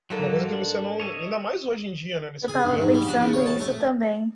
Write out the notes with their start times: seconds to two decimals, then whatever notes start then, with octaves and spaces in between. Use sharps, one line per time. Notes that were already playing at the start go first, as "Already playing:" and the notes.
0.10 G#2 F#3 A#3 A4
0.53 D4
1.00 C#5 D#5 E5
2.48 G#4
2.64 G2
2.80 G#2
2.94 G3
3.08 D4
3.21 C#3
3.33 C#5
3.46 A5
3.60 A3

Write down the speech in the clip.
Uma coisa que você não. Ainda mais hoje em dia, né? Nesse eu estava pensando não... isso também.